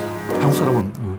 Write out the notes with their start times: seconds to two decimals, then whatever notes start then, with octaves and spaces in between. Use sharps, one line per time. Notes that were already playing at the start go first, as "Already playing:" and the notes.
Already playing: G#2 F3 G#3 D#4
0.29 G#2 F#3 B3 D4